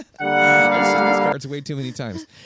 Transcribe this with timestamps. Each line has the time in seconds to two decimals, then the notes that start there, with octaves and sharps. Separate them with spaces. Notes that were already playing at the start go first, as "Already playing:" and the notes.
0.20 D3 G3 A#3 F#5
0.68 F5